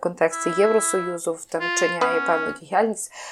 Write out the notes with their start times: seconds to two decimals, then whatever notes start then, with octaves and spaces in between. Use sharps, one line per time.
0.32 E4
1.61 F4
2.01 B3 C#4 B4